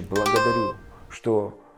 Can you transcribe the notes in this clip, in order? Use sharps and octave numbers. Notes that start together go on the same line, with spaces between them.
C5
G4
C5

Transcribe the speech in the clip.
благодарю, что